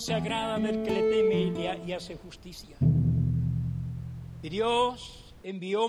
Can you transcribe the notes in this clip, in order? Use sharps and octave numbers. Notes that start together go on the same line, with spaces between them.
E2
C#4
A3
A4
F3
E4
D#2 B2 D#3 E3